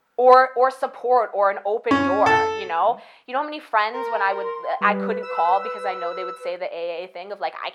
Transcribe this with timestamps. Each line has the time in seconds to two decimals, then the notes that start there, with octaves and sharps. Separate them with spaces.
1.91 C#4
2.26 A4
3.94 A#4 C6
4.81 G3 B4
5.23 E6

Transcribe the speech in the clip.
Or or support or an open door you know Mm-hmm. you know how many friends when i would i couldn't call because i know they would say the aa thing of like i